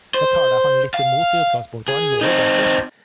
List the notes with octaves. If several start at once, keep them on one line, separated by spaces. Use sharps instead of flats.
C5
F5
G#4
C4 D#4